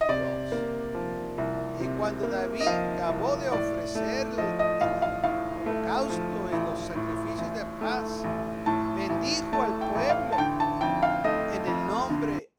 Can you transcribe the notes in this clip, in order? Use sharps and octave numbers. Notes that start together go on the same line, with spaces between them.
D#5
C3 D5
A#3
F3
C2
C3
A#3
D#5
F3 F5
C2
A2 D5
A3
F3 D#5
D#5
A1 F5
F5
A2 F5
A3
F3
A1
A2
A1
A3
A1
A2 A5
A1
A3 A5
G5
A1
F5
A5
D3 G5
A5
F2 G5
F5
A3 D#5
F2
D3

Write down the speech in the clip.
Dios. Y cuando David acabó de ofrecer el holocausto y los sacrificios de paz, bendijo al pueblo en el nombre